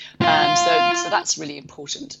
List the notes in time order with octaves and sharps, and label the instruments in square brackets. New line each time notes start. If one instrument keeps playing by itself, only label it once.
[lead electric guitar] F4 F5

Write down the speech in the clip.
Um, so, so that's really important.